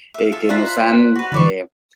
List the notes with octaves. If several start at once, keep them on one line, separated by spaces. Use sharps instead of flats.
E5 F5
F4 A4 E5
F4 C5 D5 A#5 F#6 B6
F#4 B4
D3 E3 A4 D5 C#6